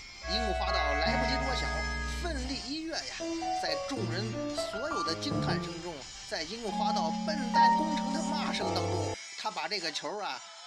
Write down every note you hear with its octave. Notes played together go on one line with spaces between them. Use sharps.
B1 C#5 E5 F#5
G#4 F5 C#6
D3 D#3 A#3
E4
F#5
C#5
A#2
D4
E5
F6
D6
G#2
D2
F3
F#3 A3 G#5 C6
G3 C4 A#5
G2 E3 F3 A4